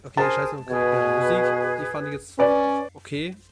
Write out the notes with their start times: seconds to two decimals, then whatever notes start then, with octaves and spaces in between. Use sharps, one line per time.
0.17 G#4 A#4 C5 A5
0.69 B2 G#4 B4 G#6
2.39 C#4 B4 D5